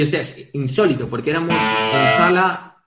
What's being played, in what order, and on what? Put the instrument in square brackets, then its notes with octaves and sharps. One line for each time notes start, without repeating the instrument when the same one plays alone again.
[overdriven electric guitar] A2
[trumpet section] E5 F5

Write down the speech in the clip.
este es insólito, porque éramos en sala